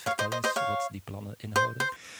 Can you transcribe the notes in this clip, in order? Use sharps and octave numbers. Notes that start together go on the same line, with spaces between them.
C#5 F5
C5 D#5
C5 D#5
C5 D#5
C#5 F5
C5
C5